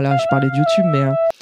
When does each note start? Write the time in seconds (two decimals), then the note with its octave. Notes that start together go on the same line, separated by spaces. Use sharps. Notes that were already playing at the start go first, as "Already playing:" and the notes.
0.11 F5
0.19 E5
0.29 F5
0.66 E5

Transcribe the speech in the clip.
Là, je parlais de YouTube, mais euh,